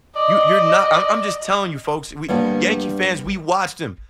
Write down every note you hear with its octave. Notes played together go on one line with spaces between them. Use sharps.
D5 D#5
G2 G3 A#3 B3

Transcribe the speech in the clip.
You, you're not. I'm, I'm just telling you, folks. We, Yankee fans, we watched him.